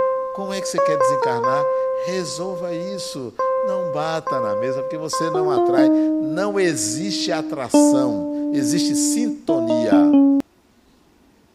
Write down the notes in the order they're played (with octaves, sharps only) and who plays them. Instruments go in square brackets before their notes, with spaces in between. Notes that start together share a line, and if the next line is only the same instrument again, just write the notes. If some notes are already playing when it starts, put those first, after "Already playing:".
Already playing: [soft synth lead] C5
C#5
C5
A#4
C5
C5
C5
C5
F#4
F4
D#4
D4
E4
D#4
D4
C#4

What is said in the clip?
Como é que você quer desencarnar? Resolva isso. Não bata na mesa, porque você não atrai. Não existe atração, existe sintonia.